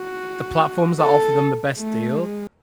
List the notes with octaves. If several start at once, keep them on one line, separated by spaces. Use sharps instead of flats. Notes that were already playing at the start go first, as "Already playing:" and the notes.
Already playing: F#4
A4
A3
G#3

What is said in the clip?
the platforms that offer them the best deal.